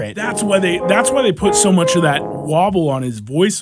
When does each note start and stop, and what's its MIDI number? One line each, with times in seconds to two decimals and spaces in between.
0.19 0.78 34
0.19 0.78 45
0.19 0.78 50
0.19 0.78 55
0.19 0.78 56
0.80 1.28 59
0.80 1.28 62
0.80 1.28 68
0.80 1.28 72
1.42 1.72 58
1.42 1.72 63
1.42 1.72 68
1.80 2.10 32
1.80 2.10 56
1.80 2.10 72
2.12 2.52 34
2.12 2.52 41
2.12 2.52 44
2.12 2.52 49
2.12 2.52 52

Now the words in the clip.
it. that's why they that's why they put so much of that wobble on his voice